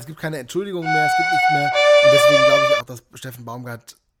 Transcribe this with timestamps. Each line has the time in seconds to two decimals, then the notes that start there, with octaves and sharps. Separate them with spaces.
0.85 F#5
1.74 D5